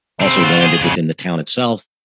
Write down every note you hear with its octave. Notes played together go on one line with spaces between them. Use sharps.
C#3 C4
F4 F#4
G4 G#4
F2 C#3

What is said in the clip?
also landed within the town itself.